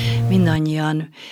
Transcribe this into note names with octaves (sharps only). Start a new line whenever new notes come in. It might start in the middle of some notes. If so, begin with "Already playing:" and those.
Already playing: A#2